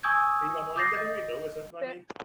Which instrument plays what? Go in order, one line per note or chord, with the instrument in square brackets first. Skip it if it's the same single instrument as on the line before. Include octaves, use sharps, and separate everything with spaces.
[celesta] G#5 C#6 D#6 E6 G6 G#6
D6 D#6 G6 A6 A#6 C7
D#5 G6